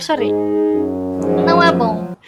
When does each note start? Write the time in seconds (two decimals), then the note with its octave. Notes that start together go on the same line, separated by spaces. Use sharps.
0.17 G#2 D#4 G#4
0.72 F#2
1.16 G#2 F3 F#3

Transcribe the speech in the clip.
chorei. Não é bom.